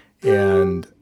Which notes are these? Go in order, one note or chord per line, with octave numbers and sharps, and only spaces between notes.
G4